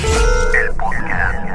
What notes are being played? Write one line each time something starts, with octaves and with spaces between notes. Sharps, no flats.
A4
A#4
B4